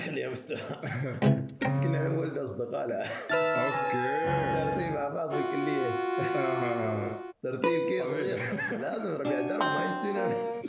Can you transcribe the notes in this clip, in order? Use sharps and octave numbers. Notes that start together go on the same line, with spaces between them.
C#2 C3 E3
C#3 C4 A#4
D#3 B4 E5 A5 E6 F6 A6
G#5 A#6
C#2 F#2 C#4
F4 F#4
B4
D4 F#4 G#5
C4
A#3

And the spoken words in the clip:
خليه مستوى. كنا أنا وولد أصدقاء لا أوكي. دارسين مع بعض في الكلية. آه. ترتيب كيف لازم ربيع درب ما يستوينا.